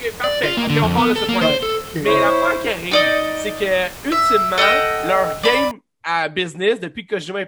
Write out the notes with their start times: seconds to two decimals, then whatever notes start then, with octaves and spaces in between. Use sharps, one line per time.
0.24 D5
0.43 F4
0.57 A#3
0.70 D3
0.83 F2
0.97 B3
1.16 A4
1.29 A#3
1.41 C5
1.62 A4
2.06 E4 C5 C#5
2.91 D#4 D5 D#5
4.12 E5
4.58 A4 D#5 F#5 G5
5.43 D5 B5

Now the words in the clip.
Parfait. OK, on parle de ce point-là. mais l'affaire qui arrive, c'est que, ultimement, leur game à business depuis que Kojima est